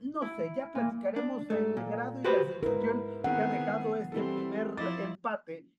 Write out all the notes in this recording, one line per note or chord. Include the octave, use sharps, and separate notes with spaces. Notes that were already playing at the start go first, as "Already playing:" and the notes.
E4
A#2
D4
G#2 A3
A#2
F#4 G4 B4 C5
G#2 E4 A#4 B4
D#3 B3 C4 E4 G#4 F#5
E3 G3 C4 E4 A4
F3 E4 D#5 D6 A6